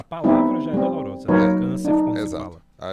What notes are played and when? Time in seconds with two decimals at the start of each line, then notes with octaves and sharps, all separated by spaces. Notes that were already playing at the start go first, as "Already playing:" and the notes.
0.24 G3 B3 C4 D#4 E4
0.73 G3 C4
1.28 F#3 A#3 D#4 A#4 B4 C#5
1.85 D4 D#4